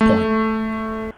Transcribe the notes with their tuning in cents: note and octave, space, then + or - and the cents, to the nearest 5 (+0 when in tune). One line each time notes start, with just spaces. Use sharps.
A3 -5